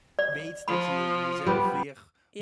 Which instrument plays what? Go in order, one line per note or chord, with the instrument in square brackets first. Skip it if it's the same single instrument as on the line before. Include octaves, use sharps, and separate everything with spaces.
[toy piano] D5
[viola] F3 [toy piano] B5
[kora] G3 B3